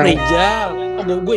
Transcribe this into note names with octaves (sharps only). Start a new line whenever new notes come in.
D#5 A#5
F#4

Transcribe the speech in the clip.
Aprijal oh gue, gue